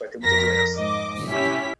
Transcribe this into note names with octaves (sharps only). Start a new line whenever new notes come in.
F2 A#4 A#6 B6
G#2 D#5 D6
C#4 E4 G4 B6